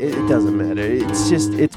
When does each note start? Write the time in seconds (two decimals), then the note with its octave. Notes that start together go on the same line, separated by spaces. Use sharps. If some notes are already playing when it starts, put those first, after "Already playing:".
Already playing: B2
0.12 G#2
1.00 G2
1.09 G#2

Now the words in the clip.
it doesn't matter. It's just it's